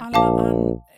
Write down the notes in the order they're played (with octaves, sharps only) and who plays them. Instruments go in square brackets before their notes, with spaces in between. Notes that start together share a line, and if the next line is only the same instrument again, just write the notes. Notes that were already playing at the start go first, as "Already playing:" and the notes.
[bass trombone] A#1 [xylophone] F5 A5 D6